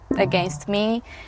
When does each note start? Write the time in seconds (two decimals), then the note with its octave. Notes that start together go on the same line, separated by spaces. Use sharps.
0.11 C4
0.18 F#3
0.24 C3
0.31 F3
0.38 D3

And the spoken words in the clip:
against me